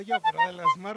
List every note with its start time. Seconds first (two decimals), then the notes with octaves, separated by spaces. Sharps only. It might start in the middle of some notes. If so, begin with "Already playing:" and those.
0.11 F#5
0.24 A5
0.38 A#5
0.65 C6